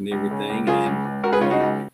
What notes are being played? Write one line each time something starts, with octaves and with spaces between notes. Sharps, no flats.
C#2
C#3
C#2
C#3 F4 G#4
C#2
C#2
C#2 F#4 A#4
G#4 B4
C#3 C#4 F4
D#4 F#4
C#2